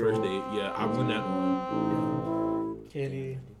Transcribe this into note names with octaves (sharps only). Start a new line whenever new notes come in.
C4
G#1 D#2 G#2
F#3 C#4
A1 D#4
E4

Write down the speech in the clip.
first date. Yeah, I won that one. yeah candy